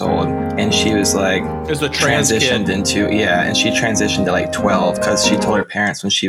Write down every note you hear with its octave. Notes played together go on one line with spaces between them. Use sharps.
F2 D#3 G#3
A#3
A#3
F2 D#3 G#3
G#3
A#3
D#2 D#3
F2 D#3
F2 C3 D#3 A#3
C4
D#4
F4
C2 A#2 D#4
C4
D#4
D#4
F2 D#3 D#4
D#5
D#5
C2 A#2 C5
D#5
D#5
C5
C2 A#2 A#4
G#4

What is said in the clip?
old, and she was like There's a trans transitioned kid. into yeah, and she transitioned to like 12 because she told her parents when she